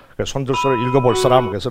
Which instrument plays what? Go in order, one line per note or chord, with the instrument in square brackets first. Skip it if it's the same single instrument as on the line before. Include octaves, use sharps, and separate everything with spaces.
[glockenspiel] B5 E6 D#7
[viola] F#4 [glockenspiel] F#7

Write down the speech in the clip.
그래서 손들서로 읽어볼 사람 그래서